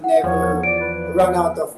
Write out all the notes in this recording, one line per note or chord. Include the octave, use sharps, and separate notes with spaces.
F#5
E2 F3 C#5
D5 D7
B4